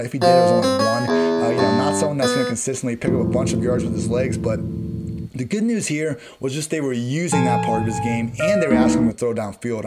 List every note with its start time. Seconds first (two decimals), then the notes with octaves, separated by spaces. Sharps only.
0.22 F3
0.63 C4
0.79 C#4
1.08 E2
1.58 G2
2.22 B3
3.07 D#1 F2 A2 F3
7.32 A#2 F3 C#4 A4 G#5 A5
7.73 A1 G#2 B2
8.40 D#5 F6
8.70 G1 D2 E3 A3 A#3 D#4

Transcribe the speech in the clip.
If he did, it was only one. Uh, you know, not someone that's going to consistently pick up a bunch of yards with his legs, but the good news here was just they were using that part of his game and they were asking him to throw downfield.